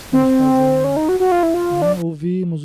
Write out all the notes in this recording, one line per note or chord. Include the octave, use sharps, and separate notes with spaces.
C4
C#4
D#4
F#4
F#4
F4
E4
F4
D4